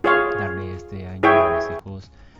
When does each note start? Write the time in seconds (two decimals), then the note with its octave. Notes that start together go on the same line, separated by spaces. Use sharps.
0.04 F4 G#4 C#5 F5
1.23 E4 G#4 C#5 E5 G5